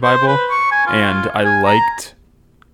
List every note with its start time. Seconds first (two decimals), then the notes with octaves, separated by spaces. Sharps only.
0.04 C5
0.27 B4
0.51 C#6
0.72 G#5
0.87 F4
1.45 G#5
1.66 A#5